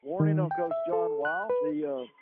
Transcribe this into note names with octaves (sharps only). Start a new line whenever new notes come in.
D#3
G5
E5
A4
F#6
B4